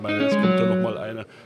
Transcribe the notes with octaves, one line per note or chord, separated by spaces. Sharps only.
D#4
C#4
G#3
F#3